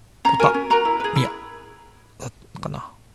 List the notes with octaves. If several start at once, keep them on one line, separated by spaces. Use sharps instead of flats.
C#4 A#5
F#4 A#4 G#5
C#4
F#4 A#4 A#5
E4
B4
G#4
E4 B5